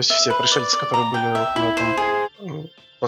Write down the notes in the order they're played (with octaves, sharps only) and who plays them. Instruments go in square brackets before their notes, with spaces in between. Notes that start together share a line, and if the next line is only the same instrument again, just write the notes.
[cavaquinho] E5
B4
D5
D5
A#5
G5
E5
E4
C5
G#4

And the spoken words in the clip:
есть все пришельцы, которые были вот на этом э,